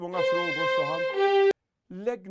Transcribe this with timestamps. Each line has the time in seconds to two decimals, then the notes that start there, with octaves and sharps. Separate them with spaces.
0.14 C5
1.15 G4